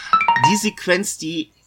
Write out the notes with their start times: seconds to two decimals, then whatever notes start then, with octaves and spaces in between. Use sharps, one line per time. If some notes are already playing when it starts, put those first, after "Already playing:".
0.13 E6
0.21 D7
0.28 A#5
0.36 A#6
0.44 A#5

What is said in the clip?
die Sequenz, die